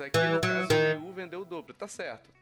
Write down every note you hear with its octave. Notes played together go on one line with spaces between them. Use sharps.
E3
F#3
D#3